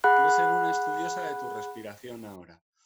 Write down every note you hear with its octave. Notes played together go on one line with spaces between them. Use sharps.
G#4 F#5 B5 F#6